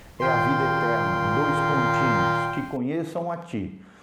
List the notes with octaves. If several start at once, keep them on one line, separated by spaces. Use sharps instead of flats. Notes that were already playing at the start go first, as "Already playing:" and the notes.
A#2 D#3 F5 G5 C6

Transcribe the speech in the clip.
é a vida eterna, dois pontinhos, que conheçam a Ti,